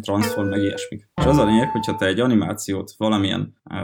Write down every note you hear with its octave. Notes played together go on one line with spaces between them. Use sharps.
A#3 A4 B4
C#2 D3 F3 A5